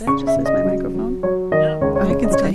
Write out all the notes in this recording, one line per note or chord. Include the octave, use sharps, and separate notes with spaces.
C#3 C#6
E5
C#3
D#5
F#3
F#3
F#3 C#5
D#3 D#5
C#2 C#5
C#5
C#3 C#5
D#5
C#5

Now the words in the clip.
Did I just lose my microphone? No. I can still okay.